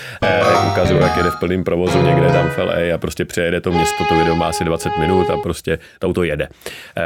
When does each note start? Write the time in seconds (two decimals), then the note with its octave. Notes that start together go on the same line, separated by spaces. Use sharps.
0.22 G#2 B4 G#5 D6
0.41 A#2 B3 G#4 D5 C#6
0.55 G2 F#4 G4 E5 F5 A#5
0.85 E2 D3 D5
1.02 A#3 D#4 F#4 G#5 D#6
1.20 F6
1.87 C#3 E3 F3 A#3
2.29 D#4 B4
3.72 G#4
4.81 G#4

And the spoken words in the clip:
eh, jak ukazuju, jak jede v plném provozu někde tam v LA a prostě přejede to město, to video má asi 20 minut a prostě to auto jede.